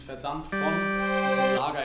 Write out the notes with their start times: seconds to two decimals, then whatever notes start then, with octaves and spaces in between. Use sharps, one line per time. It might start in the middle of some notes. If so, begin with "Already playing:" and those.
0.52 G3 D5
0.90 C5 G5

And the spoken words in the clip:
Versand von unserem Lager